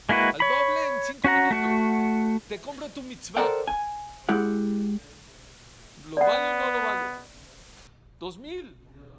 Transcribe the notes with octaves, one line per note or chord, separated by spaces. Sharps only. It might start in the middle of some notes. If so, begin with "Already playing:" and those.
G#3 A#3 E4 F#4 B4
C#5 B5
C#4 F#4 F#5 A#5
A3 F#4 F#5
A4 A#4 C5 D5 F#5 G5
G#5
G#3 E4 G4 F#5
B3 D5 F#5